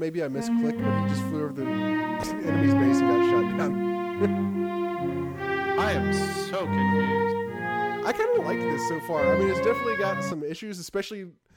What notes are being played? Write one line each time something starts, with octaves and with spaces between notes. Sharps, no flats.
A#3
G#2 G3 C4
A#2 G3 D#4
G#2 F3 C#4
F4
A#2 G3
F4
G2 G3
F4
F2 C#3 F3
G4
F2 D#3 G3 G4
G2 D#3 G3 A#4
A#2 F3 G#4
A#2 F3 A#4
F2 C#3 G3 C5
C#5
C#3 G3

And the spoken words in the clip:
Maybe I misclicked, but he just flew over the enemy's base and got shot down. I am so confused. I kind of like this so far. I mean, it's definitely got some issues, especially